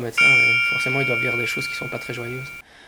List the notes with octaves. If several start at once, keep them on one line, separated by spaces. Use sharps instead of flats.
F6 C#7 D7 F7